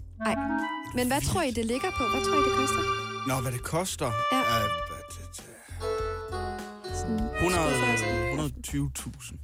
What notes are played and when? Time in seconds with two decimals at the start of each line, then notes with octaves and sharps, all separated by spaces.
0.19 A3
0.36 C#4
0.49 D#4
0.62 B5
1.74 A2 G4 D6 F6
4.08 D5
5.80 C#4 A4 B4 E5
6.32 G#3 F#4 G#4
6.84 D3 F#4
7.34 D#5
7.69 B4 E5 F#5
8.02 F4 C5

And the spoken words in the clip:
ej. Men hvad tror I, det ligger på? Hvad tror I, det koster? Nå, hvad det koster? Ja. Hvad det- Sådan, 100 skudførsel. 120.000.